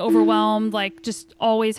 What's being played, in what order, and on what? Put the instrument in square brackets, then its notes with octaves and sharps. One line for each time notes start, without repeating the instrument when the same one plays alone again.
[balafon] E4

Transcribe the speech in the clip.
overwhelmed, like just always